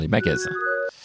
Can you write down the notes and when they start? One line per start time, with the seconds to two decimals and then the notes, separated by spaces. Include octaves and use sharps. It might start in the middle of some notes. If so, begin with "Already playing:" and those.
0.19 F#4 F#6
0.41 G#6
0.55 D#6
0.61 A#4 C#5 F#6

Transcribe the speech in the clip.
les magasins?